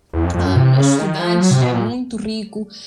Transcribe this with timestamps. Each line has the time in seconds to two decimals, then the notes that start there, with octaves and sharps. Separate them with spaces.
0.14 E2
0.24 F2
0.34 F2
0.44 F#2
0.56 C3
0.77 C#3
0.99 D#3
1.19 F3
1.41 F#3
1.51 C3
1.62 B2
1.73 A#2